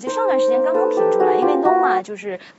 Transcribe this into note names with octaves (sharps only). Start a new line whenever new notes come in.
D#4 A#4 C5
D#4
A#3
D#4 A4 B4
D#4 G4 A4
D#4 F#4 G#4
A#3 F4 G4
A#3 F#4